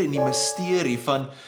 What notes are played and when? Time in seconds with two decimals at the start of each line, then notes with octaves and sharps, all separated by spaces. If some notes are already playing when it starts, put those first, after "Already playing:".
0.14 A4 C#5 D5 G#5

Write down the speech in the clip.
en die misterie van